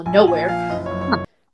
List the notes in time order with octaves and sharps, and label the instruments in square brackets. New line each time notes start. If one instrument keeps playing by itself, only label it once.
[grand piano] A#1 G#5
A#2 G#5
F3 F5
F#1 D#5
C#5
F#2
C#5